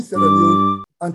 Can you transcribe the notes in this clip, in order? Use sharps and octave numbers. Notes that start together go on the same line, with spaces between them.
G2 D6